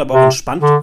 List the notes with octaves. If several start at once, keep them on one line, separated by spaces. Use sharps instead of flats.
C3
D3